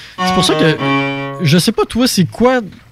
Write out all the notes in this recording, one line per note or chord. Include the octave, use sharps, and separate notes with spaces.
F#3 F#4
D#3 D#4
C#3 C#4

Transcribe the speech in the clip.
C'est pour ça que je sais pas, toi, c'est quoi